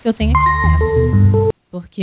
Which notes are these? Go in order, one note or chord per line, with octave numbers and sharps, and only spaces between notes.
D2
C6
A#6
D#2
A4
B2
G2
A4